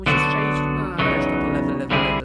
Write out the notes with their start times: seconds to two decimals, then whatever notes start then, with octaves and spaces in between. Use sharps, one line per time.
0.06 D3 F#3 B3 D4 F#4
0.99 E2 C#3 F#3 B3 D#4
1.90 D3 G3 C4 E4 G#4